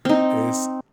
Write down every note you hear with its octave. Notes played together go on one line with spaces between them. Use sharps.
C4 D#4